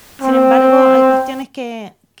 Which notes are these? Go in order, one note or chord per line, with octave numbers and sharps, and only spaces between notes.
C4